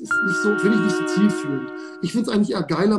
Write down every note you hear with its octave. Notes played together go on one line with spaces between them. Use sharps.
D#4 F#4 F6